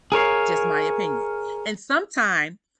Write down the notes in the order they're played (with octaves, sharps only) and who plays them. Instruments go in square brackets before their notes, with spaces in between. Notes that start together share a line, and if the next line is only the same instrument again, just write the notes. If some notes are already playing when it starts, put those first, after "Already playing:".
[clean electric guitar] G#4 A#4 C#5 F5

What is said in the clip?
just my opinion. And sometimes